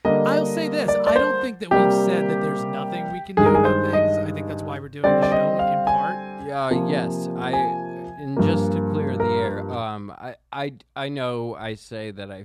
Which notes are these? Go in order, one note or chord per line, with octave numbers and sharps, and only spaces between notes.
D3 G3 A#3 D#5
D5
D5
C5
C3 G3 A#3 G4
G2 D#3 G#3 G#4
A#4
G#4
C5
D#5
D3 G3 C4 D5
D5
D#5
F5
G#5
C3 F3 A#3
G#5
G2 F3 A#3
A#4